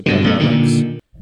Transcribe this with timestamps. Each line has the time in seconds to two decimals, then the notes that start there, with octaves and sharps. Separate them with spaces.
0.06 G2 B2 D3
0.22 B1 F#2 A3
0.40 A#2 D3 D#3